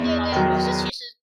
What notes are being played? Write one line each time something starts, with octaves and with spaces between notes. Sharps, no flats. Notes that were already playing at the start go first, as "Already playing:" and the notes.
Already playing: E2
D#3 F#3